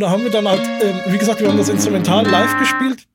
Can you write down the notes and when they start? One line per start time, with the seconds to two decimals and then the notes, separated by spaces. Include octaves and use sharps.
0.13 C#5
0.53 A#3 F5
1.45 G#2 C#4 D4
2.25 C4 D4 A5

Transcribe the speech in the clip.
da haben wir dann halt, ähm, wie gesagt, wir haben das Instrumental live gespielt,